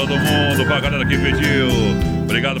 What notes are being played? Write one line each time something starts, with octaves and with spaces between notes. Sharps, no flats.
G6
G#3 G#6
G#6
G6
F3
G6
F6
C3 G6
F2 G#6
C3 G6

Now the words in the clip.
a porta do mundo pra galera que pediu. Obrigado